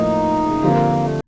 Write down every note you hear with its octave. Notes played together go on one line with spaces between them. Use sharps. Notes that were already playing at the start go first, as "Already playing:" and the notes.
Already playing: A2 F3 A#3 D#4
D3 F3 A#3 C4 G4
A3